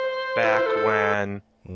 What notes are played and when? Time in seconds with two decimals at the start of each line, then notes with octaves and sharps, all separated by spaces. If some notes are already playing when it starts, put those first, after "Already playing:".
Already playing: C5
0.44 E4
0.55 C5
0.66 A4
0.77 A4